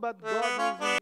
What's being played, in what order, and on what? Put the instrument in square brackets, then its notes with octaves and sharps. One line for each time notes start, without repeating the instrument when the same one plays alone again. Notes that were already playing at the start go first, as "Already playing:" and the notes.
[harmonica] A3
B3
C#4 F4
B3 D4